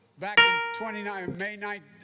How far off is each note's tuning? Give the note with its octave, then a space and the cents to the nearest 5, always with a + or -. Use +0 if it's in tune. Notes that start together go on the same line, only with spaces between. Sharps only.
A#4 -5